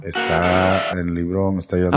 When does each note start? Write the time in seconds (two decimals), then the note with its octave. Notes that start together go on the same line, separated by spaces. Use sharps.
0.15 A#3 F#4
0.44 B2 E3 F#3 F#4 A4
0.70 D5 E5 F5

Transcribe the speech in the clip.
Está el libro, me está ayudando.